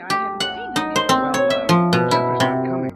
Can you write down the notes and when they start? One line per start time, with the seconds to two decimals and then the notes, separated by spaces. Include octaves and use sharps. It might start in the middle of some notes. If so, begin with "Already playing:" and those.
0.10 G4
0.40 F#5
0.76 D#4
0.96 C5
1.09 C4
1.34 C#5
1.50 E5
1.69 F3
1.93 B2
2.11 E4
2.40 C3